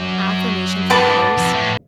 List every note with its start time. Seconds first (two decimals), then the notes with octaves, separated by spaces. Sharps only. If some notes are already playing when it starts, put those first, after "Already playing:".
Already playing: F#2 D5
0.90 G#2 B4 F#5 A5 D6
1.38 F2
1.53 A2